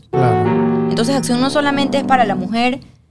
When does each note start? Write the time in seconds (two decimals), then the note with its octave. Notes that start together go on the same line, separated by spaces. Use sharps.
0.14 E3 A#3 F#4 A4
0.45 A#2 F#3 G4
1.34 D2
1.73 G3 B3